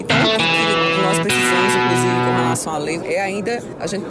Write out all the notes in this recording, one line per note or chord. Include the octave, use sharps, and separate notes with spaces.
D#2 C3
A3
E3
B2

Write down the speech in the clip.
Então o que, que nós precisamos, inclusive com relação à lei, é ainda a gente